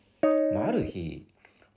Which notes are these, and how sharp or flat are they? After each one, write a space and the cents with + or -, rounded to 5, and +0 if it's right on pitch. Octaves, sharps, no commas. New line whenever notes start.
D#4 +0 C#5 +0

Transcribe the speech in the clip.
まあ、ある日